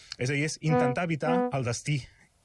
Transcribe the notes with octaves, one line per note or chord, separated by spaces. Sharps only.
B3
B3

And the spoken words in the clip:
És a dir, és intentar evitar el destí